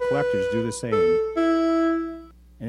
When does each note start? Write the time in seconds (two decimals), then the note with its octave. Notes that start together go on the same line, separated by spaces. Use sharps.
0.01 B4
0.92 A4
1.37 E4